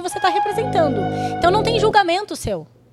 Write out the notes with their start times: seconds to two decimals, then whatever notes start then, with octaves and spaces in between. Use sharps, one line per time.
0.11 G#5
0.51 G#1 F#5
1.38 E1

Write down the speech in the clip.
você está representando. Então não tem julgamento seu.